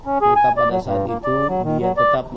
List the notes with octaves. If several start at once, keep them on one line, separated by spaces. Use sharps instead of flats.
C#4
G#4
G#5
D5
F#3
G2
A#3
D5
F#3
D#3
F#3
D5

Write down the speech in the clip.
maka pada saat itu dia tetap